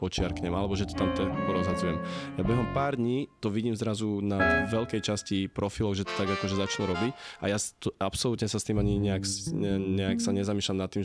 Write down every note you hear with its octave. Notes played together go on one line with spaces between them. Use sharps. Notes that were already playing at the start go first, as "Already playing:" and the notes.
A1 E2 D4
C4 C#4
F2 G#2 D3 F#3 G#3 C#5
F3
C#3
F#1 F4
E2 C#4 E5 G#5
F3 A3
G3 G4 D5
C5
A#4
A4
G#3 F5
A#1
G2
E3
G2
A#3